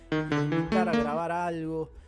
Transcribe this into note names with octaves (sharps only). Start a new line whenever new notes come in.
D#3
D3
E3
A3
A#3